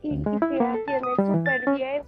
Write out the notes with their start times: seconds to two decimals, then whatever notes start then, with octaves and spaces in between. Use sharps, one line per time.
0.11 D2
0.26 G#3
0.42 E4
0.60 A#3
0.74 A4
0.88 A5
1.03 D#6
1.19 G3
1.34 E3
1.46 A6
1.67 C#4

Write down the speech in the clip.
y, te atienden súper bien,